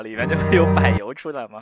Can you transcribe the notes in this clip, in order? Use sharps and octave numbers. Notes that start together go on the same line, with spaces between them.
F#2 D#3 G3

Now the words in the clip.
里面就会有柏油出来吗？